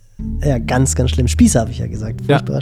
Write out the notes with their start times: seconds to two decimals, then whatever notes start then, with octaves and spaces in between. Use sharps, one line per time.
0.19 D#1 A3
0.56 D#2
1.56 F2 B2
1.93 B2 G3